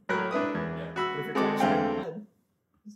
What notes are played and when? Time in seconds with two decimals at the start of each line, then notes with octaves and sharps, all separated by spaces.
0.09 A2 F#3 A#4 B5 F#6
0.31 D4 E4 B4 D#6
0.55 E2
0.96 F#4 B5 E6
1.35 G#3 C4 F#4 A4 D6
1.60 E2 D3 A3 C4 F5 G5